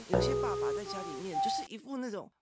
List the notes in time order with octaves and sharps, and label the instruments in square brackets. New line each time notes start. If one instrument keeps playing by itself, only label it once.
[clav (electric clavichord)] B1 [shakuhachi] G#4
[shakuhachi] G4
G5